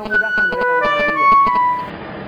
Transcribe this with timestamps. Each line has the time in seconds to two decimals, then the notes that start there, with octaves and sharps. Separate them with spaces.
0.12 F#6
0.51 B4
0.81 D5
1.16 C#6
1.47 B5